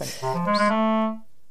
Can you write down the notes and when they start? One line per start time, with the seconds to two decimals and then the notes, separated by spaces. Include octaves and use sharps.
0.22 C3
0.34 F3
0.46 G#3
0.58 G#3
0.70 A3